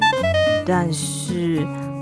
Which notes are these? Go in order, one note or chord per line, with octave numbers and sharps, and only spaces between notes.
A5
C5
E5
D#5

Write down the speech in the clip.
但是